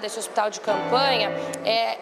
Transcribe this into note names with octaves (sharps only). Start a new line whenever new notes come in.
G2 C3 E3 C#4 D4 A4 F#5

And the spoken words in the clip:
desse hospital de campanha, é,